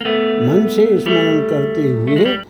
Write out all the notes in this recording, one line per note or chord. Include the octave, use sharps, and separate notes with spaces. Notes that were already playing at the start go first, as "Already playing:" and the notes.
A#3
A3 B3
G3 A3
A3
G#3
G3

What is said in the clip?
मन से स्मरण करते हुए